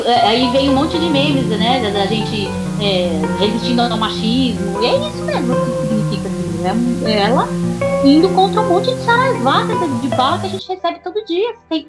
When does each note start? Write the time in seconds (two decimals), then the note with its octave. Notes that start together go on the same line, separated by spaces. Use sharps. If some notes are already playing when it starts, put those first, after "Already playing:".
0.16 B2 F5
0.36 E2
0.43 B4
0.56 E2
0.68 C5
0.75 B2
0.93 F#2 A#4
1.13 D3
1.31 F3
1.51 F#2
1.70 G2 F#4
1.89 F3
1.95 G4
2.08 D3
2.21 A4
2.27 G2
2.46 F#2 B4
2.65 D#3
2.85 F#2
3.04 F#2
3.23 F3 A#4
3.42 A#2
3.62 F3
3.80 F3
4.00 F2
4.19 F2
4.38 F2
4.57 F3
4.75 F3 B4
4.95 A#2
5.14 F3
5.33 F3
5.52 D#3 C5
5.71 D#3
5.90 D#3
6.09 F#2
6.29 F3
6.48 G#2
6.66 F3
6.86 F3
7.06 A#2 D5
7.24 F3
7.43 F3
7.63 A#2
7.81 F2 C#5
8.01 F2
8.20 F3
8.39 F3
8.58 C3 C5
8.77 C3
8.97 F2
9.16 C3
9.24 B4
9.35 F3 A#4
9.54 F3
9.73 A#2 B4
9.92 A#2
10.12 G#2 E5
10.30 G#2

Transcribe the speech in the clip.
aí vem um monte de memes, né? Da, da gente é, resistindo ao machismo. E é isso mesmo que significa aquilo. É, é ela indo contra um monte de saraivada de bala que a gente recebe todo dia,